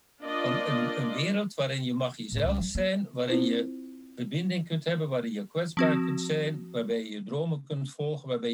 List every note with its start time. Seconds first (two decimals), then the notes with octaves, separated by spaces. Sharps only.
0.22 A#3 D4 F4 D5 D#5
2.32 A2 A3
2.44 C#2
2.61 F#3
2.75 A#3
3.28 C4 E4 F4 C5
5.77 F3 C4 F#4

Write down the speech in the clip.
Van een, een wereld waarin je mag jezelf zijn, waarin je verbinding kunt hebben, waarin je kwetsbaar kunt zijn, waarbij je je dromen kunt volgen, waarbij